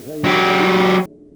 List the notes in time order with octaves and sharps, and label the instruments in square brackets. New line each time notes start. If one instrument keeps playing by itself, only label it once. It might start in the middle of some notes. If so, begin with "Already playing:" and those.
[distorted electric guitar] F#3 G4